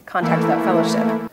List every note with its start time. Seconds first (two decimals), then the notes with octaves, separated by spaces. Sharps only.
0.21 E3 A3 A#3 E4